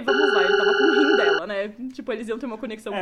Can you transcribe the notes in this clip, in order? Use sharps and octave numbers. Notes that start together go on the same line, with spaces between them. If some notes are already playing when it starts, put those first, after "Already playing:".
G4 G#4 F6 F#6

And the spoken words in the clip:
vamos lá, ele tava com o rim dela, né? Tipo, eles iam ter uma conexão É.